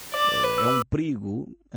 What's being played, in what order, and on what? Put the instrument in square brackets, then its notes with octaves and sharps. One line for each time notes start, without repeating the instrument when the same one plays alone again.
[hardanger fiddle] D5 [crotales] D6
[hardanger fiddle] B4
[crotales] E6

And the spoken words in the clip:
É um perigo